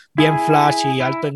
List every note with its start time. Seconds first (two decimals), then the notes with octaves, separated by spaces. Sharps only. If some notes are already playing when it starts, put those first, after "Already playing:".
0.18 E4 G#4
1.00 E4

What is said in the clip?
bien flash y alto en